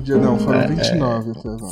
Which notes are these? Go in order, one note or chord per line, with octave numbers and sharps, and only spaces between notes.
A2 G#3 A#3 C4